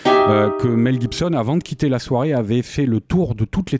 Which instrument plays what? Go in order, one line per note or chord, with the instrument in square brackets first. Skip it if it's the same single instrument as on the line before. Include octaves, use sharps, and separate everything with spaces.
[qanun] D#4 G4 E5 G#5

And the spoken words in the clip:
que Mel Gibson, avant de quitter la soirée, avait fait le tour de toutes les